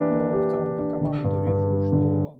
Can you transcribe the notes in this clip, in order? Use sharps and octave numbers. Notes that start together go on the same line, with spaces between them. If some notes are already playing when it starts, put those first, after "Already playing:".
Already playing: E3 A#3 D4 G4
A#3
G4
E3
D4
D3
G2
G2
G3
D3